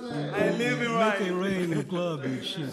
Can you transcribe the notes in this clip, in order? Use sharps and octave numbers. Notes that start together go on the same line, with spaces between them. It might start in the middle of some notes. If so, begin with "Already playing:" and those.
D3
F3 G#3 D4 G4
D3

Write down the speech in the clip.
I live it Make it right. rain no club and shit.